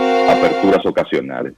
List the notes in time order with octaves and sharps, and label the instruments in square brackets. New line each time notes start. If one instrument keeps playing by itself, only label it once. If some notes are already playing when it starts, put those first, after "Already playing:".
Already playing: [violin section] C4 F#4 A#4 F5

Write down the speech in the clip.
aperturas ocasionales.